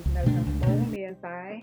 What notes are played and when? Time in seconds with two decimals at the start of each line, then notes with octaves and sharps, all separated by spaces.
0.06 C#2
0.26 B2 A3 D4
0.46 C#2
0.66 B2 A3 D4